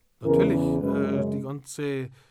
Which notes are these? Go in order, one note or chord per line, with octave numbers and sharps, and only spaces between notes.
E2 C#3 E3 A#4
F#2 C#3 G#3 B4
C#5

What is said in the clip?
Natürlich, äh, die ganze